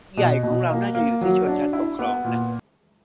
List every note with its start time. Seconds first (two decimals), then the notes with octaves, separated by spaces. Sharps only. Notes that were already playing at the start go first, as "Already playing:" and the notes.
0.17 B2
0.43 B2
0.69 A#3
0.95 A#3
1.21 F#3
1.47 D4
1.73 E4
1.99 B3
2.24 A#2